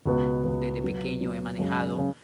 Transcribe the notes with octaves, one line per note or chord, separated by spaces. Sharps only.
C#2 B2 B3
C#2 B2 B3
B2 F#3 B3
B2 F#3 B3
F#2 C#3 G#3
C#3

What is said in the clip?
desde pequeño he manejado